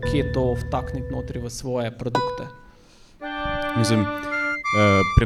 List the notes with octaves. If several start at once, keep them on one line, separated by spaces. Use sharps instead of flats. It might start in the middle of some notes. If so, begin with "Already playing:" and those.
A#1 D#2 A#2 B4 A6
B4
D4 G5
F6 C7
D6 C7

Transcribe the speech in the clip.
kje to vtakniti notri v svoje produkte. Mislim, eh, pri